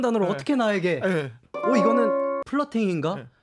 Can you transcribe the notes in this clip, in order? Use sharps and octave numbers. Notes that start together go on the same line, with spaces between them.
D5
F4
C#4
C#5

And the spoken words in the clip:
단어를 네. 어떻게 나에게? 네. 어 이거는 플러팅인가